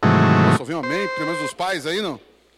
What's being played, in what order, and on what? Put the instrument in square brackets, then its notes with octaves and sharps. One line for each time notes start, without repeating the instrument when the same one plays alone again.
[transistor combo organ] G#2 C3 D#3 E3 F#3 A3
C5